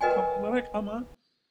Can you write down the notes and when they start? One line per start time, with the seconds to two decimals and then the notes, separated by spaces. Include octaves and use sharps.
0.01 A#4 B4 D#5 G5 G#5